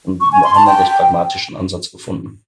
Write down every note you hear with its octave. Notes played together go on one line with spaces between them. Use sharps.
C#6
G#5
C6
A5
G5